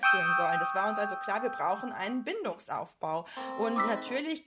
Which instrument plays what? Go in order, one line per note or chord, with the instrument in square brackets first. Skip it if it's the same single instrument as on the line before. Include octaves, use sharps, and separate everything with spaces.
[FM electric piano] G5 C#6 D#6 E6 G6
[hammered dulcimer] A3 A#3 [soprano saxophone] C4
[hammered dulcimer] D#3 D#4 B4 [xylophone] D6 E6 B6
[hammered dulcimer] D3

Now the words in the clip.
fühlen sollen. Das war uns also klar, wir brauchen einen Bindungsaufbau. Und natürlich